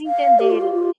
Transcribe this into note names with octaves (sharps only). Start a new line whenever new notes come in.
F5
G4
F4
G4
F4